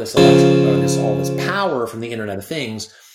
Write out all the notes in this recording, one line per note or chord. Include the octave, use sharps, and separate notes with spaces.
C#3 F3